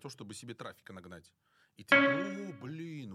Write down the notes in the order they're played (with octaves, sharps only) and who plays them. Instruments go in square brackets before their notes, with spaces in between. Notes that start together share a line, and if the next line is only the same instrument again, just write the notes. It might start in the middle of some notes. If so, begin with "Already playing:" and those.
[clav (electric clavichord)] C#4